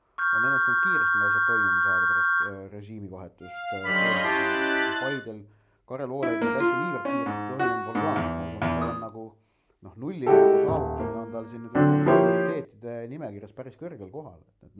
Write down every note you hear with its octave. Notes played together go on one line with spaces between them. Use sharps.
C#6 F6 G6
F5
D3 F#3 G3 C#4 D#5 B5 C6
E4 G4 A5 F#6 A6
E4
A#3
F4
C#4
G#2
F#4
G#2
E2
E2
D#6
G3 G#3 E4 F#4 G4 A4
D#1
A#3
D3 F#3 C4 D4
F3 A#3 E4 G4 C5 C#5